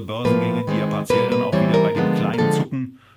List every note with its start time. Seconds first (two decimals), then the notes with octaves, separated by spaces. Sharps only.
0.25 A2 F3 A#3 B4
0.67 D#3 G#3 C4
1.10 B2 G3 A#3 B4
1.32 B4
1.52 E3 G3 C4 C#5
1.74 A#4
1.95 D3 F3 G#3 B3
2.33 A#4
2.38 D3 F3 G#3 C4 A4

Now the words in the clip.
Börsengänge, die ja partiell dann auch wieder bei dem kleinen Zucken